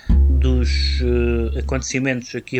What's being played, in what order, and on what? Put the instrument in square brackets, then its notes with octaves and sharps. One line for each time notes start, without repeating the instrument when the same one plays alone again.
[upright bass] C#2 C#4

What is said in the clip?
dos uh, acontecimentos aqui